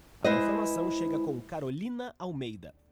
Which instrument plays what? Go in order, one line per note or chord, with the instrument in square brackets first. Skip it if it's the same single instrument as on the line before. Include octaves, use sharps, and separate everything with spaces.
[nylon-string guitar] G#3 E4 B4 C5 D#5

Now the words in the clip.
A informação chega com Carolina Almeida.